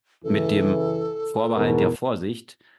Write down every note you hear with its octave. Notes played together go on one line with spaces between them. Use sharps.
F#2 C#3 E3 A4
E2 G#2 B2 A#4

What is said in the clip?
mit dem Vorbehalt der Vorsicht